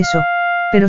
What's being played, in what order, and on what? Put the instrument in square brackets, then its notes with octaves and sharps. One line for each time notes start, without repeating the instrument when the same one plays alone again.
[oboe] F5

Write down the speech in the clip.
eso, pero